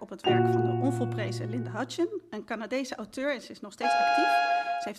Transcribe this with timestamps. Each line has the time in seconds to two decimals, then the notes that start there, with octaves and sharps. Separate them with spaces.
0.24 A#2 F#4 F7
3.83 F5 G#5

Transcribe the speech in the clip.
op het werk van de onvolprezen Linda Hutchin, een Canadese auteur en ze is nog steeds actief. Ze heeft